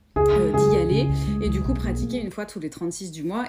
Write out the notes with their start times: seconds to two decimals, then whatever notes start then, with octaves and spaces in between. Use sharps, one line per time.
0.16 C#2 G#4
0.35 G#3
0.54 C#3 G#4
0.72 C#2
0.91 C#3
1.10 C#2
1.27 G#3
1.46 C#2
1.65 B1
1.84 A#3
2.02 A#3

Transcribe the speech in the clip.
d'y aller et du coup pratiquer une fois tous les 36 du mois.